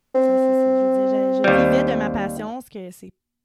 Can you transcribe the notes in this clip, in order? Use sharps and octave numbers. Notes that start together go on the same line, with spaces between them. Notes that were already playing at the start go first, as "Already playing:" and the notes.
C4
D#2 G3